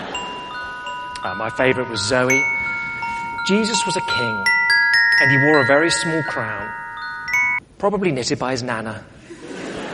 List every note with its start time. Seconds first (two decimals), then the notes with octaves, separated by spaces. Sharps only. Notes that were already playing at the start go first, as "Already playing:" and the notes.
0.14 B5 F7
0.51 D#6 F#6
0.86 B5 F7
1.23 D#6 F#6
1.59 A#5
1.94 F6
2.30 A#5 C#7
2.66 F6
3.02 A#5
3.38 F6
3.74 A#5
4.10 F6
4.46 A#5 B6
4.70 G#6
4.82 F6
4.94 A#6
5.12 A#6
5.18 A#5 B6
5.54 F6
5.90 A#5
6.25 D#6 F#6
6.62 A#5
6.97 D#6 F#6
7.28 B6
7.33 B5 C#7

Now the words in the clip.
uh, my favorite was Zoe. Jesus was a king, and he wore a very small crown, probably knitted by his nana.